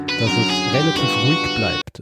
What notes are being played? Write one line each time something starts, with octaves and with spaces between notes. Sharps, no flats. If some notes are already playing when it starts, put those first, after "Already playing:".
Already playing: F#2 D3 F#3
B4
F#2 D3 F#3 A#4
G#4
G4
D3 G3 B3 D4 F4 F#4